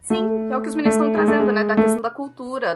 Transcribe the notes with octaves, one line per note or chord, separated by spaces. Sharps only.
A3
A3
G#3
A3
G#3
A3